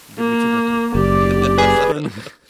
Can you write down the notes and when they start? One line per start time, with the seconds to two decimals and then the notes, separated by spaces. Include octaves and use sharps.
0.18 A#3
0.95 F#1 G4 D5
1.58 G#4 B4